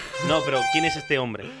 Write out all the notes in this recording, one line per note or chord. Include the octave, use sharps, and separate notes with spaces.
C5
G5